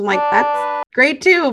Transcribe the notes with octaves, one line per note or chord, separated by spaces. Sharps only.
D4
B4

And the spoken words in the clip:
I'm like, that's great too.